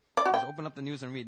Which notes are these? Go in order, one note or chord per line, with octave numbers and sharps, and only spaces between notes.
D5
F#4
G5